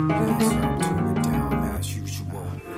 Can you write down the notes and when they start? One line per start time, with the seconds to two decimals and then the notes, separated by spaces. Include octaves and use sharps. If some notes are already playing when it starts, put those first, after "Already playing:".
Already playing: D#3
0.09 E3 G#3
0.20 A3
0.27 D#2 G#3
0.40 A3
0.45 D#2 G#3
0.62 C#3
0.80 E3 F#3
0.98 D#2
1.16 D#2 G#3
1.33 C#3
1.51 D#2 G#3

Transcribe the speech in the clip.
Hands up, to it down as usual.